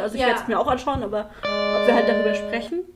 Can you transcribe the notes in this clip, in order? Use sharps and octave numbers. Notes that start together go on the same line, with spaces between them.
G#3 D5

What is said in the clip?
Also ich Ja. werde es mir auch anschauen, aber ob wir halt darüber sprechen?